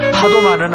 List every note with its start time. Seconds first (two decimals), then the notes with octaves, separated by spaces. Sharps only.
0.02 C#5
0.12 G3
0.22 G#4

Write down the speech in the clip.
하도 많은